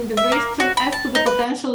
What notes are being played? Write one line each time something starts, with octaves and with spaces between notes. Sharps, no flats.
E5
A#3
F#4
B5
A5
D#4
B4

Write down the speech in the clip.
integration as to the potential